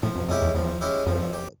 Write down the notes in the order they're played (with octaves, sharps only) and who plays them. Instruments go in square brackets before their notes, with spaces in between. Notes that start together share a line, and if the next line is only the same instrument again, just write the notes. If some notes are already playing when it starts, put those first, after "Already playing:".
[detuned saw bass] A2 [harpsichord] F3
[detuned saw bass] F2
[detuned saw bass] F2 [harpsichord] G#3 C#4 E4 G4
[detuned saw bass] E2
[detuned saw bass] E2 [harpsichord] F3
[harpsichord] G#3 C#4 E4 G4
[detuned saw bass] F2 [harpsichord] F3
[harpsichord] G4